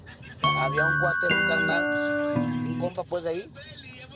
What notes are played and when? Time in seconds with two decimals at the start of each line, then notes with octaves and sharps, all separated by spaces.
0.44 D2 C#6 C#7
0.78 F#6 G6
1.30 E2 G3 B4 C7 F7
1.71 D4 F#5
2.35 A#2 D#3 B3